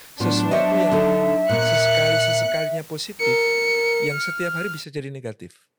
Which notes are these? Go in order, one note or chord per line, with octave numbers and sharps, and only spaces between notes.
A2 F#3 B3 D4 F4
C5 C#5 D#5 E5
D3 D#4 A4
A#2 A#3 F#6 C#7
A#4 C#7
F6